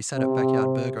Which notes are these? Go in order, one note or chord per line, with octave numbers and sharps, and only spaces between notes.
C3